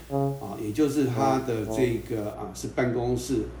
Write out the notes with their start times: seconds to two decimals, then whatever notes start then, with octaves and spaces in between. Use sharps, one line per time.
0.11 C#3
1.15 A2
1.67 A2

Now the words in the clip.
啊，也就是它的这个啊是办公室